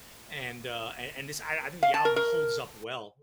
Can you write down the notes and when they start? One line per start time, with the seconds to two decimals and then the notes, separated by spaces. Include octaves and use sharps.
1.83 F5
1.94 A5
2.05 A#4
2.16 A#4